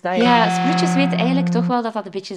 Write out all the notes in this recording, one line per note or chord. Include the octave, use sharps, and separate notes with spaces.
F3 F#5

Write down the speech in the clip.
dat Ja, sproetjes weten eigenlijk toch wel dat dat een beetje